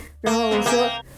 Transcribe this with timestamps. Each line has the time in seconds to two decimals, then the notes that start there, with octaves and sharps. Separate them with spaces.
0.26 A#3
0.51 G#3 B3 C4
0.66 A#3 E5 G5 G#5
0.79 G6